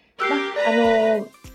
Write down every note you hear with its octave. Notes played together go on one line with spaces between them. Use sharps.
G4 A#4 E6 F#6 C7
B4 D5 A#5 B5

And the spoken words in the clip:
まあの